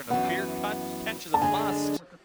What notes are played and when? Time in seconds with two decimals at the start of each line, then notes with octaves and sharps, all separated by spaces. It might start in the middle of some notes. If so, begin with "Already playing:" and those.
0.10 F#2 E3 B3 F#5
1.34 A5
1.42 D3 G#3 D4 G#4 G#5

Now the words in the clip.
And a fair cut, catch is a must